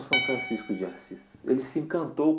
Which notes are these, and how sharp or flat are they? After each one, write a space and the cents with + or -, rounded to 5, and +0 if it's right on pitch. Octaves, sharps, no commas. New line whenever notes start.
F#5 +30